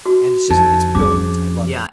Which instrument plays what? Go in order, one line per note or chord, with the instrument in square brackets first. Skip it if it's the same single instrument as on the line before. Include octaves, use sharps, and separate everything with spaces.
[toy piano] F#4
[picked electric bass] F2 [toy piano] D#4
[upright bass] F3 C#4 [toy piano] G#4 D6